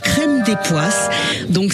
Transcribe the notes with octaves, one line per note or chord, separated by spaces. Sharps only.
G3 D5 F5
G3 D#5 G5
A#3 F5 G#5
D4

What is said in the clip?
crème des poisses. Donc